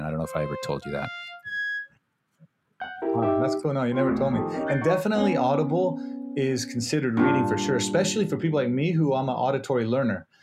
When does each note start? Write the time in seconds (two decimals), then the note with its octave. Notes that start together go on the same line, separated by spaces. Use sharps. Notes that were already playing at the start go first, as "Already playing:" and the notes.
0.23 C5
0.84 F5
1.45 G#6
2.80 F#5 G6
3.02 E4 G4 A#4
3.22 D#4 G4 E5 D6
3.92 C4 C#4 F4
4.08 A1 B2
4.32 A2 D#3 F3 G4 G#4
4.53 C#4 D#4 G4 A#4
4.67 F#6 G6 A6 C7 D7
4.81 D#4 F#4 A#5 C#6
5.16 B3 C#4
7.17 G2 A#2 D4